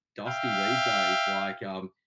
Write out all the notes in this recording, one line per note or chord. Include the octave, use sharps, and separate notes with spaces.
E5 F5 G5